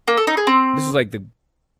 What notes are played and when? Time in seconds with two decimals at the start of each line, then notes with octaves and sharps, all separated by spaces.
0.07 A#3
0.17 A4
0.27 D#4
0.37 G#4
0.47 C4